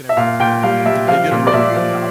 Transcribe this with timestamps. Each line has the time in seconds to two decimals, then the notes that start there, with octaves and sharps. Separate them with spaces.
0.09 E5
0.17 A#2 F5
0.39 A#2 G5
0.63 G3 F5
0.85 G3 E5
1.07 F3 F5
1.31 A#2
1.47 D5
1.53 A#2 E5
1.76 F3